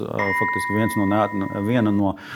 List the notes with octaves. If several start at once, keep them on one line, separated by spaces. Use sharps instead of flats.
B5 A#6 C7